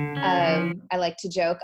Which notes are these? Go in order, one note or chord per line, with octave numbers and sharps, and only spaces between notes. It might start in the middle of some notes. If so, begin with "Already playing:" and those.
Already playing: D3
C#4
F3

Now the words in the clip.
Um, I like to joke.